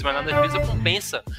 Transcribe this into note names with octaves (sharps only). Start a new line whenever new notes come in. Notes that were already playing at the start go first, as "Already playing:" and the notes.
C4
D3
C3 D4
D3 D4
C3
A2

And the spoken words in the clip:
mas na defesa compensa.